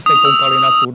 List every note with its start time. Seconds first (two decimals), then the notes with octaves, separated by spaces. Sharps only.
0.06 D#6
0.16 F7
0.25 E6